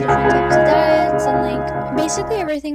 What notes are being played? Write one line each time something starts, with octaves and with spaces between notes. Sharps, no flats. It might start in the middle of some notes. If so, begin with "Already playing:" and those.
Already playing: C#3
C#2 G#4
G#4
C#3 F4
C#2 D#4
C#3 F5
C#2
F5
C#3
G#5
C#2
C#3
C#2
C#3
C#2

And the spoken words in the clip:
different types of diets and like basically everything